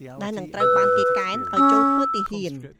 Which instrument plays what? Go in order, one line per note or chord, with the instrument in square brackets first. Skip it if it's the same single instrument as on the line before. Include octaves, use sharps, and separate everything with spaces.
[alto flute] B4 [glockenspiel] E6
[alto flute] C#4 [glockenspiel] E6